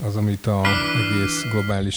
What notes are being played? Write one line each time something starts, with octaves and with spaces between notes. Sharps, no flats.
E3 D4 B4 F6 B6 C7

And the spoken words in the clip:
az, amit a egész globális